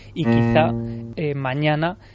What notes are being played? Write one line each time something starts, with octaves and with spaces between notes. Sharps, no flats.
A#2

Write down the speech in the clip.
y quizá eh, mañana